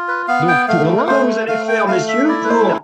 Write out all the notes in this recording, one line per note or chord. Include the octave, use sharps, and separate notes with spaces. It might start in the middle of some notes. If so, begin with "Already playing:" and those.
Already playing: F4
B4
B3 F5
G5
A3 F5
A3 C5
A3 F5
G5
A3 F5
E5
E4 D5
B4
C5